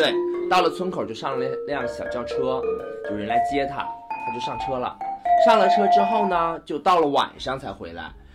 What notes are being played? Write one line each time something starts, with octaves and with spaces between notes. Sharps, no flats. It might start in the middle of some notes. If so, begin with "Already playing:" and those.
F4
G4
A4
A#4
D5
D5
A#4
A4
C#5
D5
F5
A#5
A5
A5
A5
G5
G5
F5
E5
A5
F5
G5
F5
A5
A#5
A5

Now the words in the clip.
对，到了村口就上了那辆小轿车，有人来接他，他就上车了。上了车之后呢，就到了晚上才回来，